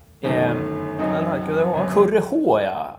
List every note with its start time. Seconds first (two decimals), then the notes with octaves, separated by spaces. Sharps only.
0.24 G1 F#2 D#3 A3
0.99 F#2 F#3 C4 D#4
1.74 G1 F#2 F#3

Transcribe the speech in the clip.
Eh, den här, Kurre H? Kurre H, ja.